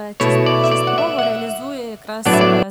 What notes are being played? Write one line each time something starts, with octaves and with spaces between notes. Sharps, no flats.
B2 A3 E4 C#5
D5
E5
D5
F#5
E5
F#5
E5
A2 F#3 B3 D4 D5
E5
D5